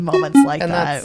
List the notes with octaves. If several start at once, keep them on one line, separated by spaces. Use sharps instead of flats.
F#4
C#4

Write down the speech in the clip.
moments like And that.